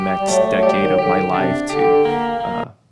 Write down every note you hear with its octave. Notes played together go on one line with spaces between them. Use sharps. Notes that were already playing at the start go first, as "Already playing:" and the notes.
Already playing: G4
G3
F#3 A3
F#3
G3 G4
D#3
F#3
D3 G4
D#3
D3
C3 D4
D3 G4
A#3
A#3